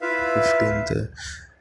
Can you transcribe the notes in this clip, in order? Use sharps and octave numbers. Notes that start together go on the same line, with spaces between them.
E4 F4 B4 E5 F5